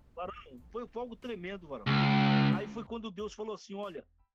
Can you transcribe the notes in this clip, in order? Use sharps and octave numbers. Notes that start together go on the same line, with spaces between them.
C#2